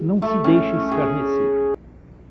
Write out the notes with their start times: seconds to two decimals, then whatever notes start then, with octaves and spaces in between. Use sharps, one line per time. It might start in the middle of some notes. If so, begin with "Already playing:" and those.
0.22 A3
0.44 C#4
0.91 G#4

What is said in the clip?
não se deixa escarnecer.